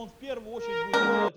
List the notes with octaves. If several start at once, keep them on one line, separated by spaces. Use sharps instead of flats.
A#4
G#3 A#3 A#4